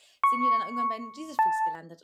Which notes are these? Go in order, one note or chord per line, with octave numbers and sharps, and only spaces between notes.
C#6
A5